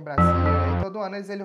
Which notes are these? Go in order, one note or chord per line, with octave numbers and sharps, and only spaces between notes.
F2 F3
F3